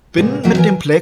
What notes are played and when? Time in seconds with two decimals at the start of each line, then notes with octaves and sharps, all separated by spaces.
0.18 A#2 C#3 G3 G#3 A#3 B3
0.43 D#2 C3 F#3 D#4 G4 G5
0.56 E3 A#4 G#5